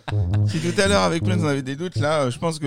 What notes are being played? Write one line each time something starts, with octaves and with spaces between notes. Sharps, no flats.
G#2
F2
G#2
F2
G#2
A2